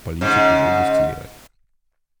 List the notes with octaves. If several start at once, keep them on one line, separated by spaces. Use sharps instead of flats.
G#2 C#3